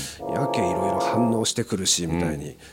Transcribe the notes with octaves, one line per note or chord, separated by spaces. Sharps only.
C#3 E3 F3 A#3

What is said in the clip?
やけいろいろ反応してくるしみたいに